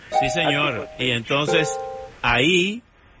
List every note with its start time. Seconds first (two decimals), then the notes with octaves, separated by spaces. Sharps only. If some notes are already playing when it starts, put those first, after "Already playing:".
0.12 D#5 F#5 G5
1.47 A4 A#4 C5 G5